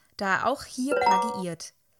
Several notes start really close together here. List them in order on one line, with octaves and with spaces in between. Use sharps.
B4 C#5 F#5 A#5 D6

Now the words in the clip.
da er auch hier plagiiert.